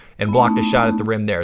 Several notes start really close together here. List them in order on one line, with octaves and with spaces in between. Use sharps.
E4 B3 A3 C#4 D#4